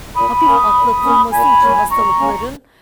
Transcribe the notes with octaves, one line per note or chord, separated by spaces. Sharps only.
A#2 B5 D#6
A#3 C#4
A#2
A#3 C#4
A#2 G#5 B5
A#3 C#4
A#2 A#5 C#6
A#3 C#4